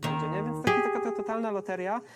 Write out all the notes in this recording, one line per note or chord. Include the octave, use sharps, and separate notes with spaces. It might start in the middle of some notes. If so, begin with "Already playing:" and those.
D#2 D#3
G4 G#4